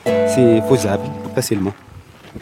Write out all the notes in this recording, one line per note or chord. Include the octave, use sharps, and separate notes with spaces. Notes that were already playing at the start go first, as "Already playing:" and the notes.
G2 A3 B4 E5